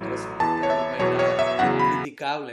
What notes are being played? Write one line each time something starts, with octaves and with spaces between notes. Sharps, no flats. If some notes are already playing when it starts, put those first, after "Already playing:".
Already playing: A1 A2 F#3
E2 E3 A5
C#5
E5
E2 B2 F#3 C#5
C#5
E5
E2 C#3 F#3 F#5
B5